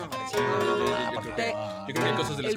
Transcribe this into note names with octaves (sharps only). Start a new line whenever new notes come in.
C4
B2 G#3 D#4
F4
D#4
B2 G3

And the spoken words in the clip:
desapareciendo? No, no, no, Ah, yo, creo que, yo creo que hay cosas de las el